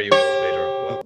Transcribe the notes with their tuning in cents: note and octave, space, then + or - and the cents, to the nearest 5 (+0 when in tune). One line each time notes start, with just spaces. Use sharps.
G4 +0 C#5 -40